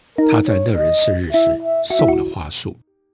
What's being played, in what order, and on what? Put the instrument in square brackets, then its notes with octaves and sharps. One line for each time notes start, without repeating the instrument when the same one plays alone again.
[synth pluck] D#4 [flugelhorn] A#4
[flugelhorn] C#5
D#5
[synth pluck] E4 [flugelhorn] E5
[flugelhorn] E5
[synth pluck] F#4 [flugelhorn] E5
[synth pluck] E4
F#4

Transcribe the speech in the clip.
他在那人生日时送了花束。